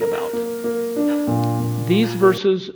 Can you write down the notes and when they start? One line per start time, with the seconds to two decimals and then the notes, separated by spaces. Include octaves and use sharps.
0.01 A#4
0.33 A#3
0.64 A#3
0.96 D4
1.27 A#2
1.60 A#2
1.90 F4
2.22 A#3